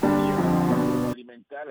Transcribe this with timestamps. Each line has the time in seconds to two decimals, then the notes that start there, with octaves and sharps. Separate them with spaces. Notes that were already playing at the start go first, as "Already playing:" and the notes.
0.02 G2 D3 G3 D4
0.36 F2 D3 F3 C4
0.68 B2 B3 D4